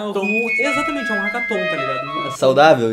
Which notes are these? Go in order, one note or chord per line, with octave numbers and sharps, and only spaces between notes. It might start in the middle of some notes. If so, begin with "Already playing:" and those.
D#7
C#7
E5
G#6
C7
D#5
E5
E6
C#6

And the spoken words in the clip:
hackathon. rua. Exatamente, é um hackathon, tá ligado? É saudável